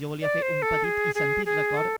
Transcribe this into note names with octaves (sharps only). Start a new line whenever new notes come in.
D5
C5
A4
G#4
G#4
G#4
A4